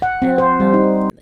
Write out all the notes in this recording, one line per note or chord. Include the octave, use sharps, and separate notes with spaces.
F#5
C4
C5
G3
D#4